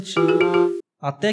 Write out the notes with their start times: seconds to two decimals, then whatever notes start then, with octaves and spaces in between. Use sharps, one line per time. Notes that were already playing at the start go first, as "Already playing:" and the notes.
0.16 E3 F4 G4
0.28 F#4 G#4
0.41 F3 F4 G4
0.54 F4 G4